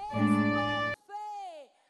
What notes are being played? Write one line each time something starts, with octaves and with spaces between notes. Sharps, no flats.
A2 G#3 D4 D5